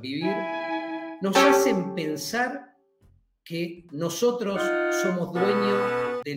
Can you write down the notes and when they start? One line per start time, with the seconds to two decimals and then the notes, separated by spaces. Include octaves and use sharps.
0.22 E4 G#5
1.35 C#4 G4 A4
4.55 D#4 F4 F#5
5.35 B2 B3 C#4 A4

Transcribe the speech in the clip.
vivir, nos hacen pensar que nosotros somos dueños de